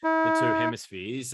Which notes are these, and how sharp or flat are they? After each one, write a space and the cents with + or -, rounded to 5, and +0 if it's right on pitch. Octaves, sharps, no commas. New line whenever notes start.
E4 -40